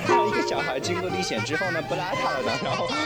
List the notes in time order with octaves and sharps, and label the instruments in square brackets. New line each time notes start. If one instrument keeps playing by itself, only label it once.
[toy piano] F4 G#4 A#5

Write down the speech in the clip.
然后一个小孩经过历险之后呢，不邋遢了呢，然后